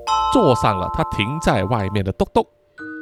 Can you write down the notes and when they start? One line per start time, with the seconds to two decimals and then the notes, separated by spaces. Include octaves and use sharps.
0.07 A5 C6 E6